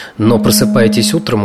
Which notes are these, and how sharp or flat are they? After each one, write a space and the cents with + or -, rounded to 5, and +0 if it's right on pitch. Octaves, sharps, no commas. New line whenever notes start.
G#3 +15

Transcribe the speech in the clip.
но просыпаетесь утром,